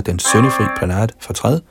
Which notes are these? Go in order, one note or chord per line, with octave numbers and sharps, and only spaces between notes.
C4 C#5 D5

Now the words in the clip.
den søndefri planet fortræd,